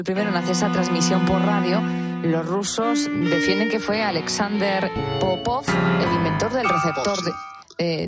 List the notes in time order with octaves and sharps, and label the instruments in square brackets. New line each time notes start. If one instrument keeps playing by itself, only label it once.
[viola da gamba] F3 B3
D4
A#4
[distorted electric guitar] F#2 F#3 [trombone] B2
[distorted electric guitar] F3 A#4 [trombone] A4
[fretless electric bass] A2 C#3 [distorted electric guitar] F#5
[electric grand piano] A#1 F2 C#3 G3 F6 B6
G#1 B5
G5 D6 D#6 F6 C#7 E7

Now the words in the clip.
el primero en hacer esa transmisión por radio, los rusos defienden que fue Alexander Popov el inventor del receptor de, eh,